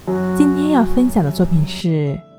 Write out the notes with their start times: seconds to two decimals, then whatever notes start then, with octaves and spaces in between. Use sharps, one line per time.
0.07 F#2 F#3 F#4